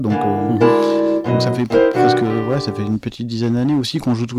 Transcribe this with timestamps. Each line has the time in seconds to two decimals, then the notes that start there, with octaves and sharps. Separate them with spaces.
0.10 D3 E3 A#3
0.60 D2 G#3 E4 A#4 D5 A5
1.24 F#2 B2 F#3 D#5
1.70 C4 D#4 E4 F#4 A#4 C5
1.93 B2 D#3 G3 D4 F#4 F#5
2.26 D3 G4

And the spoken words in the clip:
Donc, euh, Mhm. Donc ça fait presque, ouais, ça fait une petite dizaine d'années aussi qu'on joue tous